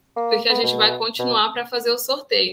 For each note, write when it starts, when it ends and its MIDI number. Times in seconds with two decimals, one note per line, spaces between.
0.16 0.40 58
0.49 0.62 59
0.63 0.97 47
1.19 1.34 47